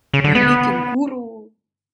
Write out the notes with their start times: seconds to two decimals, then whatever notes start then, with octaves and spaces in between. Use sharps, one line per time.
0.14 C#3
0.24 D3
0.35 B3